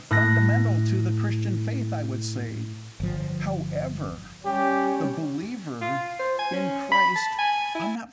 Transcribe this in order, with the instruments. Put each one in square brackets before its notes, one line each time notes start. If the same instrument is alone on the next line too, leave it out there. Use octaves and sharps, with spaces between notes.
[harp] A2 F#6 A#6
[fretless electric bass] G1 F3
[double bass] G3 C#4 [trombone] G4
[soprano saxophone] F4
C5
G#5
C#4
B5
A5
G#5
E4